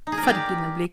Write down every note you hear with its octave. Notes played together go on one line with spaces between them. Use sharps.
D#4
G#4
A#4
D5
G4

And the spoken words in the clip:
fargene blir